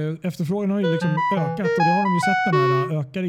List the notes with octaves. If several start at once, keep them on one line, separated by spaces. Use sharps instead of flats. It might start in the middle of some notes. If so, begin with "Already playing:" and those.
B4
F3
B5
E3
A#4
G#5
B5
F#5
F#4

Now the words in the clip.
efterfrågan har ju liksom ökat och det har de ju sett den här eh, ökade